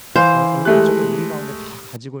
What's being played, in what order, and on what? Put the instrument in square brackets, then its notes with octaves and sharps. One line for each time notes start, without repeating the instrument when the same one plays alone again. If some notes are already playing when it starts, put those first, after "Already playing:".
[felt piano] E3 [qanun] C5 [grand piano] F5
[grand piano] G#3 A3 F#6 [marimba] G4 E5